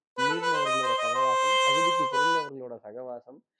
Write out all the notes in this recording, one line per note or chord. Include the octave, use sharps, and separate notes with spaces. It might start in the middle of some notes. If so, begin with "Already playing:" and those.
B4
A4
B4
C5
D#5
C5
D#5
C5
B4